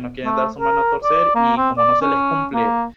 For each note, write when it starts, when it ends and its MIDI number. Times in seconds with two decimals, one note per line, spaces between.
0.25 0.47 57
0.60 0.94 70
1.03 1.33 74
1.35 1.55 58
1.57 1.70 60
1.77 2.00 74
2.01 2.47 61
2.53 2.84 58